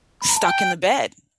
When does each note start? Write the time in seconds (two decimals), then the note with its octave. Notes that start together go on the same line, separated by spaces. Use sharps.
0.22 B5
0.29 A#5
0.36 A5
0.43 G5 G#5